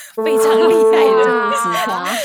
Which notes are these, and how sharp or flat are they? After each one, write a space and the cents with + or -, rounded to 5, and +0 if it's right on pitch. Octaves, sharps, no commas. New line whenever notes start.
A3 +10